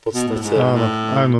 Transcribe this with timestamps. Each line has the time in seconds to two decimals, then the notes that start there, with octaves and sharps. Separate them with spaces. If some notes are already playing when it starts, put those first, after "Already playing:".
0.14 B2
0.28 A2
0.43 G#2
0.72 A2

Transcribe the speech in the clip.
podstate. Áno, áno